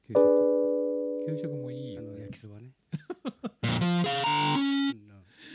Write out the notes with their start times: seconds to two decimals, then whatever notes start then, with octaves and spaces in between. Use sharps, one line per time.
0.15 D4 G#4 B4 D5
3.64 F2 A#2
3.81 F3
4.04 G#4 F5
4.24 D3 A#5
4.55 C#4